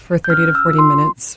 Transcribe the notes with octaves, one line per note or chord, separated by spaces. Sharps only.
G6
C#4 F6
E6
F4
C6